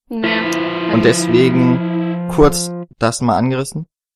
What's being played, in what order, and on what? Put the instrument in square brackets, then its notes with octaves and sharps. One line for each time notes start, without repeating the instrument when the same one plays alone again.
[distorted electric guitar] F3 B4 [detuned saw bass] E4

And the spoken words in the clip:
Nee. Und deswegen kurz das mal angerissen.